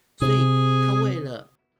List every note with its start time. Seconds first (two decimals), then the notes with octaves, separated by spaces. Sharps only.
0.21 C3 G#4